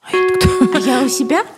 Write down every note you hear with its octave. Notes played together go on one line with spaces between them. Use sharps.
F#4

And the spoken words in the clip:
А это кто? А я у себя?